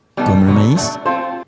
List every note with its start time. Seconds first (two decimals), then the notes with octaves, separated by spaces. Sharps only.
0.17 G3 B3 D#4 F#4 A4
0.47 D3 F#3 B3
0.76 F#3 A3 D4 F#4
1.05 C4 F4 A4 C5